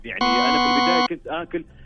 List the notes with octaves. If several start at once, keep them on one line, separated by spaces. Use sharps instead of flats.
B3 F#5 C6 C#6